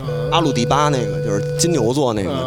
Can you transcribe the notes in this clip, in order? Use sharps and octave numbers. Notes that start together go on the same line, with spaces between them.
D3 B4